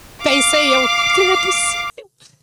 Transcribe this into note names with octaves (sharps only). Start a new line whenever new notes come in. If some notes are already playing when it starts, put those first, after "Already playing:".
F5 D6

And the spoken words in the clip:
Pensei eu. Falei, não é possível.